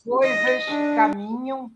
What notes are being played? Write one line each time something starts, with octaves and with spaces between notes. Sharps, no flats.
D#5
D4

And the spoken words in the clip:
coisas caminham